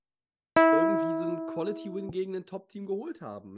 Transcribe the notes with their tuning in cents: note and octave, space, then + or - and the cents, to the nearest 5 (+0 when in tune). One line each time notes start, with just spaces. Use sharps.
E4 -20